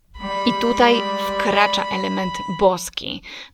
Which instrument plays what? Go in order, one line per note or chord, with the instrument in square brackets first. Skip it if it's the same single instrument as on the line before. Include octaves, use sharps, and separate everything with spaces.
[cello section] G3 G#3 [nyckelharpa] B5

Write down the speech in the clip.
I tutaj wkracza element boski.